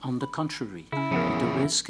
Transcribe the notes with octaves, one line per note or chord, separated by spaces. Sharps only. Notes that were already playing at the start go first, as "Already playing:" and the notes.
B5
C#3 C#4 E4
E2 C#3 F3 B3 A#4